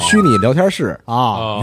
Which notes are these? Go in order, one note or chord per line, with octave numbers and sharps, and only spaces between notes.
B5
G#6
D#6
E6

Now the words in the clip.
虚拟聊天室、啊，哦。